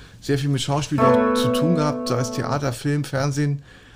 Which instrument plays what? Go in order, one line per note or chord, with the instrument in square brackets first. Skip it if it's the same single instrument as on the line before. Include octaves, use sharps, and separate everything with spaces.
[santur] A3 C#5 [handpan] B3 B4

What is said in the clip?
sehr viel mit Schauspiel noch zu tun gehabt, sei es Theater, Film, Fernsehen.